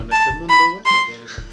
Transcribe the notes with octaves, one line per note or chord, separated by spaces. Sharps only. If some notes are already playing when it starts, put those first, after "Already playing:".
A5
B5
C6